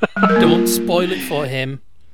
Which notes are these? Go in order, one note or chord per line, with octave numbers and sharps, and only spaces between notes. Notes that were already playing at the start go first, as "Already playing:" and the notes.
G3
F#3
A#4
A#3
F4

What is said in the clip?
Don't spoil it for him